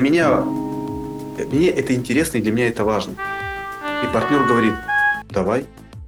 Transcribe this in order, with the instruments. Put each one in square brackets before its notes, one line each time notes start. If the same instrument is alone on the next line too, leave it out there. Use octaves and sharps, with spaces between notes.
[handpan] C#3 G#3 C4 D#4 E4
[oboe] G4
D4
F#4
G#5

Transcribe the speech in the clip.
меня мне это интересно и для меня это важно. И партнер говорит, давай.